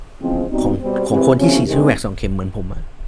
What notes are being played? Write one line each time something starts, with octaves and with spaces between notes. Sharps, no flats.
E2 C#3 F3 G#3 C4
B2 G3 C4 D#4
B2 G3 C4
C3 E3 G#3
E2 C3 F3 A3 C#4
C3 D#3 G#3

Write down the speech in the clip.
ของของคนที่ฉีดซิโนแวคสองเข็มเหมือนผมอะ